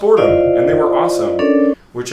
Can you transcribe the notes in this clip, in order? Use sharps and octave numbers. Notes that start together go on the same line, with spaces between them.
E4 F4 C5 D5 D#5 F5
C#4 D4 A4 A#4 C#5 D5